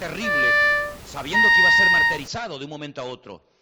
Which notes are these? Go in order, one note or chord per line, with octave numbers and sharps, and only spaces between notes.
D5
A#5